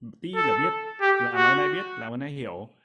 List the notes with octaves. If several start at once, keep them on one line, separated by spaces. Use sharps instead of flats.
A4
G4
F#4